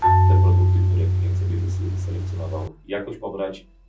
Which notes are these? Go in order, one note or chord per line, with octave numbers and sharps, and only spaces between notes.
F#2 A5